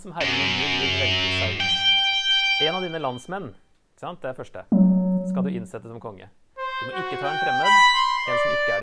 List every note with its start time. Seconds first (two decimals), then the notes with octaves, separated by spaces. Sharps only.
0.21 F#2
1.60 G5
4.72 F#3
6.58 C5
6.93 F#4
7.24 G5
7.64 B5
7.95 C6
8.28 D5